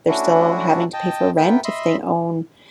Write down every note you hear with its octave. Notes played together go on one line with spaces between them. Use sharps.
A3 C#4 D4 E4 F#4
D#5 G5 A5
A3 B3 A#4 B4 G5
D#5 E5 B5 C6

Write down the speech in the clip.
They're still having to pay for rent if they own